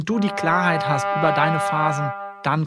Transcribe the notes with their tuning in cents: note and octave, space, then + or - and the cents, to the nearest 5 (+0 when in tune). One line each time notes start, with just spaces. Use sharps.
G3 +30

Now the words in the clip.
du die Klarheit hast über deine Phasen, dann